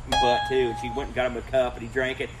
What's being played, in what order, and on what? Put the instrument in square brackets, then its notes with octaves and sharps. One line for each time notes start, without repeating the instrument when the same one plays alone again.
[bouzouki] G#5